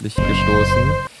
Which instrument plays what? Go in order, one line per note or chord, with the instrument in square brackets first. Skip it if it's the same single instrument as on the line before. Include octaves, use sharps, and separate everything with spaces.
[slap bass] F#1 B2 [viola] C5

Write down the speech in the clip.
Licht gestoßen.